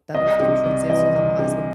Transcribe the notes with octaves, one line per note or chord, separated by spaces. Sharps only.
C2 D#5
C3
C2
E3 D#5
C2
C3